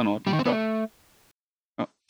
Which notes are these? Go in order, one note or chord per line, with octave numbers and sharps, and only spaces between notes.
G3
D#3
C4
B3
A3